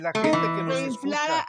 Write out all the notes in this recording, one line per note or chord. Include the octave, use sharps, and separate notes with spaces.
A3
D#4
E3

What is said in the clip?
la gente que nos de inflar escucha.